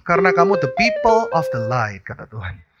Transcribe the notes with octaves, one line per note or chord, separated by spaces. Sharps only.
G4
G4
C5
F5
D#5
D5
A#4
A#4
C5